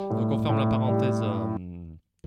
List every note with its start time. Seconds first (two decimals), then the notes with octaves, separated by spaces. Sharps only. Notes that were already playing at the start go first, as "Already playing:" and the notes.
Already playing: G3
0.10 A2
0.49 A2
0.88 G3